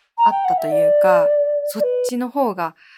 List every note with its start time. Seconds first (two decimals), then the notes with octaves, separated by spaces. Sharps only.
0.18 A#5
0.30 G5
0.44 F#5
0.57 E5
0.71 D5
1.79 D5
1.83 B4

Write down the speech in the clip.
あったというか、そっちの方が